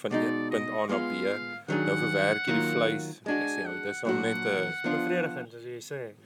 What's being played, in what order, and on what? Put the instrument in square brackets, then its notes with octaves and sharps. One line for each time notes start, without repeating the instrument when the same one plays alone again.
[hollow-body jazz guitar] B2 G#3 D#4 [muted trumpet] D5
[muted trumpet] D#5
[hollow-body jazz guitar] G#3 B3 F4 [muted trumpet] F5
[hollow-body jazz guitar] D#3 F#3 D4 G#4 [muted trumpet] F#5
[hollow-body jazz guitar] D#3 F#3 A#3 F4
[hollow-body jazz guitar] G#3 D4 F#4 [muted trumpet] G#5
[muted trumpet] F#5
[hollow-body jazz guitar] A#2 F#3 D4 F#4 [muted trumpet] F#5
[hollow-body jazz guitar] F3 B3 D4 F4